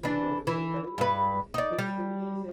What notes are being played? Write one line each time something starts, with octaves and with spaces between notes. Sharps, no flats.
E3 D4
E3
G2 B4
D#4 D5
G3